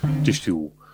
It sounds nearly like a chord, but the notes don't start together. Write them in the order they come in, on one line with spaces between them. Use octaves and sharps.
D3 C4 D#3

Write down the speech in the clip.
ce știu,